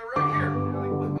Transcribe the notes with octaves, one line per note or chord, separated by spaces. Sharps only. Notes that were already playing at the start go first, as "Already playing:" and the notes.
D3 D6
G2
B3
G3
D3